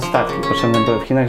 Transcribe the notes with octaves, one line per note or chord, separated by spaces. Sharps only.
F3
A#3
C#3
C#4
A5
C#5
A#5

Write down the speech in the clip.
statki potrzebne były w Chinach,